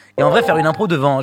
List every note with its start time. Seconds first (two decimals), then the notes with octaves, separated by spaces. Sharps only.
0.18 C5
0.26 E5
0.34 A#4
0.42 G5
0.50 G#5